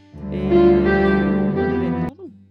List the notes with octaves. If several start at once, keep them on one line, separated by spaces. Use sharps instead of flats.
D2 D3 G3
F4
G4
F2 E3 B3 G4